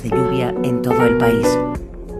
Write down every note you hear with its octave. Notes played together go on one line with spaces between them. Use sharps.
F#3 A4
B3
A4
B2 A#4
A#4
D4 B4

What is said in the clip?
de lluvia en todo el país.